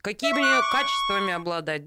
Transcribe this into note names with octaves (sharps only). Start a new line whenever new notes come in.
E5
C#6
F#6
D6
C#6